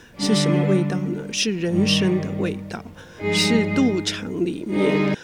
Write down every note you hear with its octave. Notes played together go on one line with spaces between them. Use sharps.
D3 G3 D4
G2 D#3 G3
G2 F3 G#3 D#4 G#4
D3 G3 C4 D#4 G#4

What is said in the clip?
是什么味道呢？是人生的味道，是肚肠里面，